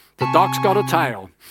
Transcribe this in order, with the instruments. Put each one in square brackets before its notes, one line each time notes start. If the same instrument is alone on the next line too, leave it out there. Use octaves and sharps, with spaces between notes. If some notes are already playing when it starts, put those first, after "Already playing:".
[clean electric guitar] C3 A5 [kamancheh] G#5 C#6